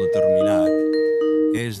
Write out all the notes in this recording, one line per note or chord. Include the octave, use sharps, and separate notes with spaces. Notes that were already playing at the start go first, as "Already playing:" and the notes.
Already playing: A#4
D#5
D#4
A#4
A#4
D#4